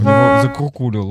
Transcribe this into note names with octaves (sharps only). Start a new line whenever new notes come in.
C#4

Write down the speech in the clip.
у него закрукулил,